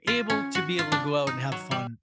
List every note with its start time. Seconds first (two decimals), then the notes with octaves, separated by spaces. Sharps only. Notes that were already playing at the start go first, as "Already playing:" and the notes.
0.07 F4
0.30 C#4
0.55 F#4
0.79 F4
0.92 D4
1.27 D#4
1.52 F#3
1.71 G3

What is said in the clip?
able to be able to go out and have fun